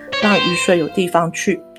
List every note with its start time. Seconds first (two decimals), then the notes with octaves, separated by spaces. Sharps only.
0.13 C#5
0.22 G4
0.32 C5